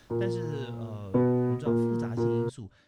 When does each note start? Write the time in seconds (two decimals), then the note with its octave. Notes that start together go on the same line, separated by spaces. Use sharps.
0.10 A#2 A#3
1.14 B2 B3
1.66 A#2 A#3
2.17 A#2 A#3